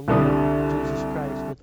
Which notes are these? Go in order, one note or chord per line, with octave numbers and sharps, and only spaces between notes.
C2 D3 G3 D#6